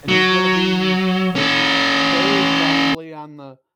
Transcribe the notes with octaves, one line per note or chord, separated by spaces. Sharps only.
F#3
C#4 A4